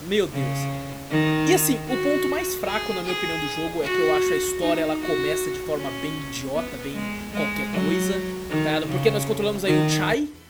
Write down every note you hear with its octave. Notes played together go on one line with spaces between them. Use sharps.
C#3
D#3
F#4
G#4
G#4
F#4
D#4
F#4
C#4
B3
G#3
G#3
F#3
D#3
C#3
D#3